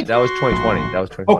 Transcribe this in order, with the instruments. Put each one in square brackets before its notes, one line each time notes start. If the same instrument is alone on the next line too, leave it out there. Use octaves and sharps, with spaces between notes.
[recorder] F#4 [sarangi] C6
[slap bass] A#1 A2 F#3